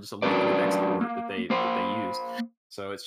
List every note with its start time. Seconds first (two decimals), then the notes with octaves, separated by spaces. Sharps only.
0.22 F#3 C#4 D4 A#4 B4 D5
1.01 A#3
1.50 A#3 C5